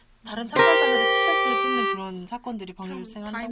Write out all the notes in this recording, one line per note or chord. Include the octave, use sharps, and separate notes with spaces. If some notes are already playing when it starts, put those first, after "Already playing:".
G4 A#4 C5